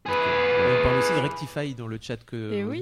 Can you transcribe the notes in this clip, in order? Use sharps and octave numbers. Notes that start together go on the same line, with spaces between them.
G#4 B4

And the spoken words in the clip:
Donc euh, voilà. Et on parle aussi de Rectify dans le chat que Et oui.